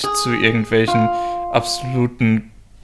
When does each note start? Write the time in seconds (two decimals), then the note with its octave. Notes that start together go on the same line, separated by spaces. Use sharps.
0.04 G#4
0.88 F4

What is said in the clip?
zu irgendwelchen absoluten